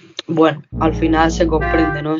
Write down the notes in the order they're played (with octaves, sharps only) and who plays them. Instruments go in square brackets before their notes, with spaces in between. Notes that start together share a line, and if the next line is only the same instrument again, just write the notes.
[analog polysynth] A#1 G#2
[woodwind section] F4 G4